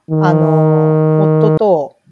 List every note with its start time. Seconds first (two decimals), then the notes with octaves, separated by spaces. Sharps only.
0.11 D#3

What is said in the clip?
ああの夫と、